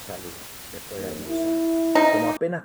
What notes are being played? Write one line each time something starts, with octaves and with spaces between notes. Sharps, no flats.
D#2
E4
D#4